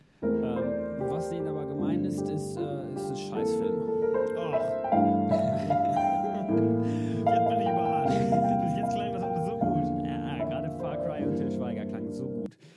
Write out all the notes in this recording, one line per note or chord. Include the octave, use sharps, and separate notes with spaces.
E2 E3 A3 C4 A#4
C5
D5
G4
G4
G2 D3 A3 C4 F4
G4
F4
G4
F2 E3 A#3 A4
A#4
A4
A#4
C5
E5
G5
G2 E3 A3 F5
E5
F5
G5
A2 E3 A#3
F5
F5
G5
G5
E2 C3 G3 A#3 F5
F5
G5
F5
G5
E2 D3 F3 A#3 F5
E5
C5
D5
C5
G2 E3 G3 A#3